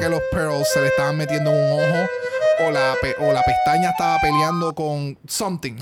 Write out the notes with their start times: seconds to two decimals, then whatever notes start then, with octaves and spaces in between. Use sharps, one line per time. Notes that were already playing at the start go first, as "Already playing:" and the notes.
Already playing: C5
0.48 C5
0.59 D#5
0.69 C5
1.28 E5
1.40 E5
1.44 D#5
1.76 C5
1.93 B4
2.21 B4
2.31 C5
2.40 D#5
2.56 E5
2.72 C5
2.92 B4
3.04 C5
3.20 D#5
3.36 F#5
3.94 A5
4.00 G5
4.31 C6
4.48 D#6